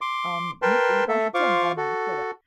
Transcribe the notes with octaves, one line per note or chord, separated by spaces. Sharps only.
C6 D6
A#4 B4 G5 A5 C6
A3 A4 E5
F4 C5 F5 C#6 D6
F#4 A4